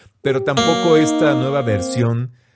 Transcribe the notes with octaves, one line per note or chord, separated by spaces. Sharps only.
G4
F#3 A#3
D#4
C4